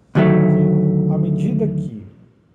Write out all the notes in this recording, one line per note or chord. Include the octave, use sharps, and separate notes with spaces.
D2 D#3 F#3 G3 A3